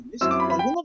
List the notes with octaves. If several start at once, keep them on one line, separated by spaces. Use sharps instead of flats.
F#2 F#3 C4 E4 E6
D6
B5
B5
G5